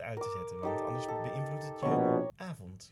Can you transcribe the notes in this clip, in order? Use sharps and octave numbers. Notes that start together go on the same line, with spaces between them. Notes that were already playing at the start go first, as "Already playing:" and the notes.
A#4 D6
D#4 G4 A4
A4
A#1 B2 C#5 A#5